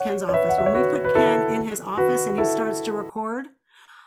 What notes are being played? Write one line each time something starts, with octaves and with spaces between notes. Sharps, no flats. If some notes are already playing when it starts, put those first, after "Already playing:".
Already playing: C#5 F#5
C#5
B4 E5
F#5
E5
C#5
F#4 B4
B4
E4 A4
F#4 B4
E4 A4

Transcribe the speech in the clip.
Ken's office. When we put Ken in his office and he starts to record,